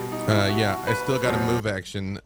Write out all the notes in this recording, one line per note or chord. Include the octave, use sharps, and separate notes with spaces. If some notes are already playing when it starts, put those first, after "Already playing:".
Already playing: B2 G3
D#4
E4
F#4
B4
E2 B2 F#3 C5